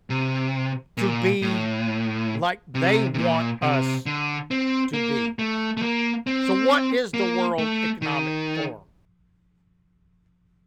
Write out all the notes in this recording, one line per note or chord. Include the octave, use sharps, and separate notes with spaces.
C3
A#2
A2
C3
C3
A#2
C3
D3
C4
A#3
A3
A3
A#3
C4
A#3
A3
D#3